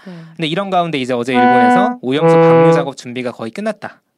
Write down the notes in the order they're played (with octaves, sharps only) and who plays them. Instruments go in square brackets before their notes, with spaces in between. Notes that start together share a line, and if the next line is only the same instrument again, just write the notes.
[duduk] B3
E3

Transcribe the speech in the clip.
네. 근데 이런 가운데 이제 어제 일본에서 오염수 방류 작업 준비가 거의 끝났다.